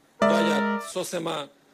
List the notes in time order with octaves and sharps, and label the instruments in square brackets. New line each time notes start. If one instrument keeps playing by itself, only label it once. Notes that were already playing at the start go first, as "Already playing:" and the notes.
[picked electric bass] G#3 [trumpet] A#4 [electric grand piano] D5 [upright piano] E5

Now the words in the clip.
доаѓаат сосема